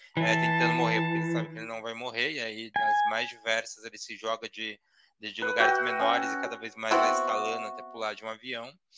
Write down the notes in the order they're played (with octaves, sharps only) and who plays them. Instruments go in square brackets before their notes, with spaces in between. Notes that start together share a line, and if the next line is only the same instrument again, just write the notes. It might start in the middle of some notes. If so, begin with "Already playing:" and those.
[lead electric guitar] E3 [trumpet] A5
[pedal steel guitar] G#5
[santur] B4
F#4 E5 G5
C#4 E5
[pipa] B3 C4 E4 F#4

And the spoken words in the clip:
é, tentando morrer, porque ele sabe que ele não vai morrer, e aí das mais diversas ele se joga de, de, de lugares menores e cada vez mais vai escalando até pular de um avião,